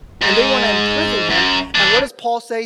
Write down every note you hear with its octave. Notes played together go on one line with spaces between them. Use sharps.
G#2
F#2
E3 D4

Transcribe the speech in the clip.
And they want to imprison him. And what does Paul say?